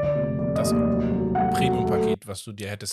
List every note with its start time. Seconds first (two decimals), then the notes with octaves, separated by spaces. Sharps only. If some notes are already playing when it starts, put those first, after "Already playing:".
Already playing: D3 D5
0.15 F1
0.39 F1 D5
0.56 D#5
0.64 D#2
0.72 D5
0.87 F#3
1.12 F#3
1.35 F#3 F#5
1.60 F#3
1.84 A3